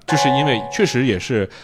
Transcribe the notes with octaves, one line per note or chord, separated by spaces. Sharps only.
B4 C#5 F#5 G#5 A5 C6